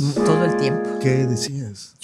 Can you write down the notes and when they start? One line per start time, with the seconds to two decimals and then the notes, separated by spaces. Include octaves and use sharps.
0.16 G#3 A#3 F4 G#4 D5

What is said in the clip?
Mm, todo el tiempo. ¿Qué decías?